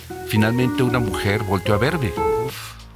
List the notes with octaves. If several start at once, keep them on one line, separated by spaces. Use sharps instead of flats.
F#4
A#4
D4
F#4
G#4
G#4
C5
G#4
A4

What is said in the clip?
finalmente una mujer volteó a verme.